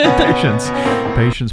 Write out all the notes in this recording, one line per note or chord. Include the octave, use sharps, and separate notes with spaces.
B2 B3 C#4
B2
B2
B2
C#4
A2 A#3 C4
A2